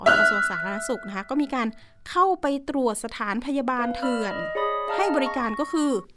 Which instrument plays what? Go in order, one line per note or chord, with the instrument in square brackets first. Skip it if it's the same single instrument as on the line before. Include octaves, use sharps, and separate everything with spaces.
[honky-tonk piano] E5 F6 F#6
[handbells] B4 F5
D5 B5 E6 F6
D#5
G#4 C#5 D5 B5 D#6
G#4 D#5 F5 A5 A#5 F6
C#6 A#6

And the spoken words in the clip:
กระทรวงสาธารณสุขนะคะ ก็มีการเข้าไปตรวจสถานพยาบาลเถื่อนให้บริการก็คือ